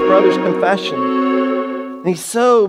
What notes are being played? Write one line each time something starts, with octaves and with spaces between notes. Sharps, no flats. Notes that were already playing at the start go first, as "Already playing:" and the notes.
Already playing: F#3 C4 D#4 A#4 C#5
C4 F#4 A4 C#5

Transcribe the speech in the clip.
brother's confession. And he's so